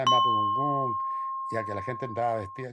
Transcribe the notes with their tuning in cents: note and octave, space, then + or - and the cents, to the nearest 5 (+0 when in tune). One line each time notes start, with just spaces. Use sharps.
C6 +35